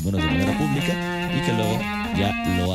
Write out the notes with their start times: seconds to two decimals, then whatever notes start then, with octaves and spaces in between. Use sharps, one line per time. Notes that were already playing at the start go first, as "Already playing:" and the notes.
0.18 D#4
0.28 C4
0.47 F3
0.53 G#3
0.74 D#3
0.78 F3
1.28 F3
1.79 G#3
2.04 A#3
2.14 G#3
2.22 A#3